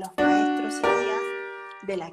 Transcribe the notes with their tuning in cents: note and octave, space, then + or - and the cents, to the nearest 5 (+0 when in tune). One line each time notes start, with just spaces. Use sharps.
D4 +0 F#4 +0
G4 +0 A#4 +25 D5 +0